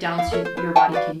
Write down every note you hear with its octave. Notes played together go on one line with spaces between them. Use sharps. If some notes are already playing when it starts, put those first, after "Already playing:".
E4 F5
A4 A#4 C#5 E5
C5
E4 B4 C5
E5 F#5 G5 A5
F#4 B4 D5 F5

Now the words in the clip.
down so your body can